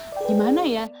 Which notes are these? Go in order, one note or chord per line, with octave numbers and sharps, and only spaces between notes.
G#4 B4 D5 G5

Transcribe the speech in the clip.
Gimana ya?